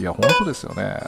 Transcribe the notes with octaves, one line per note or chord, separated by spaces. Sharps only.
C#5
B4